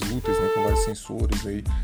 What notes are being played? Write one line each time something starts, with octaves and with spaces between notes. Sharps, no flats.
A4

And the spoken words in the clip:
úteis, né, com vários sensores aí,